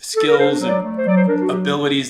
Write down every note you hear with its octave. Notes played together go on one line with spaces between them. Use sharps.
A4
A#4
D4 C5
F#3
D5
A3
C5
F#3 D5
C5
D4 A#4
F#4
F#3 G4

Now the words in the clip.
skills and abilities